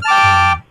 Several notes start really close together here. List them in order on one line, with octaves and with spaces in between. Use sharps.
F6 A5 D6 G5